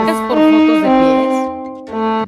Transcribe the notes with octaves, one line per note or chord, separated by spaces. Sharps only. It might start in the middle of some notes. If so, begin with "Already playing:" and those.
Already playing: A3
D#4
C4
A3